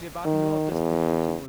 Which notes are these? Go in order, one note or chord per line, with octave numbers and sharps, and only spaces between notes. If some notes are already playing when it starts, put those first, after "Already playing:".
D#3
E2